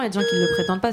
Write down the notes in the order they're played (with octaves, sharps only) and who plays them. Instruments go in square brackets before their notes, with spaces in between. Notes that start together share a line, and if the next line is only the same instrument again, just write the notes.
[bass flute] A#4 [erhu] G#6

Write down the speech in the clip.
Il y a des gens qui ne le prétendent pas.